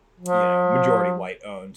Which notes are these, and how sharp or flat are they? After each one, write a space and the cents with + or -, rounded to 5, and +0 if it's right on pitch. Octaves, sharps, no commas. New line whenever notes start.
F3 +40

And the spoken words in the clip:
you know, majority white owned.